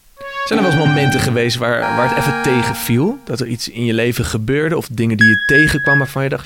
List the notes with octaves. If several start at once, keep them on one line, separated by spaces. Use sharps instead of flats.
C#5
D3 C#4 G5
G#2 C#3 C4
A#3 A#4 G5 G#5
G#6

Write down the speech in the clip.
Zijn er wel eens momenten geweest waar, waar het even tegenviel? Dat er iets in je leven gebeurde of dingen die je tegenkwam waarvan je dacht